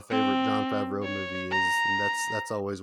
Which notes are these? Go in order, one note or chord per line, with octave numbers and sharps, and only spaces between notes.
C4
C#5
A#5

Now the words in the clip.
favorite Jon Favreau movie is, and that's that's always